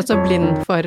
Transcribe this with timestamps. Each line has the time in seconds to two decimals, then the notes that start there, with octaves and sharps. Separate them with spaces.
0.12 F2 C#5
0.42 D#3